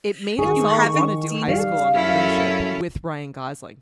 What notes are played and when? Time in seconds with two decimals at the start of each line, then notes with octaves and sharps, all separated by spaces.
0.39 D#3 G#4 C#6
1.48 G3 F5
1.94 F#2 C#4 E4 A4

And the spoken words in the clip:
It made If us all want to do high it- school on a cruise ship with Ryan Gosling.